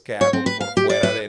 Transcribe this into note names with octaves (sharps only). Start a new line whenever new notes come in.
C#5
C4
B4
F5
G4
D5
B4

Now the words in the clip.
que hago por fuera de